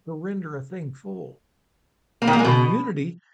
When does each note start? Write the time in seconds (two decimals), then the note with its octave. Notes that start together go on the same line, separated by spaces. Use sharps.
2.22 A#3
2.27 D#3
2.33 A#3
2.39 G#3
2.44 B2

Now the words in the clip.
to render a thing full. And unity